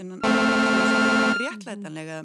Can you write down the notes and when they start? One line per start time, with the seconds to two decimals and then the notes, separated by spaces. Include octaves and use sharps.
0.24 A3 C4 F6